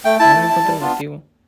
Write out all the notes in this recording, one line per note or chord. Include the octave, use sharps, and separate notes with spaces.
A3 G5
E4 A5
A3
E4
G3
B3 D4 F4